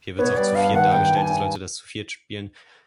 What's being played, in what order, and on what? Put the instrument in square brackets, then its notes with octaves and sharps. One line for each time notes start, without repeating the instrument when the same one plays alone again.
[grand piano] B3 [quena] C#5
[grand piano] G3 [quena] D5
[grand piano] G2 [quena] F5
[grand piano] D#3 [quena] F#5
[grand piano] B3 [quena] G5
[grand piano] G3
[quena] A5
G#5
[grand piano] G2